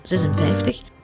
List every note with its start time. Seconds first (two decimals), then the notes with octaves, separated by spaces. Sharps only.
0.15 G2 B2
0.37 A#3 D4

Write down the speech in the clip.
56